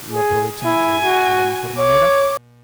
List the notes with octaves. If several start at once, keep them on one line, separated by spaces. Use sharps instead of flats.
G#4
E4 G#5
F#4
C#5 D6